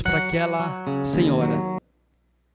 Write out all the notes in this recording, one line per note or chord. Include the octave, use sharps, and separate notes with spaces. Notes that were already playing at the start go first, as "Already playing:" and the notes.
F#3 F#5
F#3
F#3
C#3
D#2
F#3